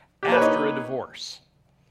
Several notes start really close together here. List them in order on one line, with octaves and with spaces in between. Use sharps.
G4 A#3 B4 C#5 D#4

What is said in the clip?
after a divorce.